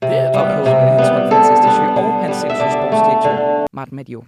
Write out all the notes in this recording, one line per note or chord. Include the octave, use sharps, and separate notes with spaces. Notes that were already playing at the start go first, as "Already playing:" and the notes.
C3
G3 B3
C3
G3 B3
D3 A4
G3 B3
D3
G3 B3
E5
D3 D5
A3
D3